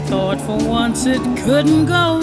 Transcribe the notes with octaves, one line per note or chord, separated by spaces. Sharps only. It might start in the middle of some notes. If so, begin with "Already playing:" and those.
Already playing: D2 D3
C4
C#4
D2 D3 D4
C#4
C4
B3
D2 D3 C#4
C#4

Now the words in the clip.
thought for once it couldn't go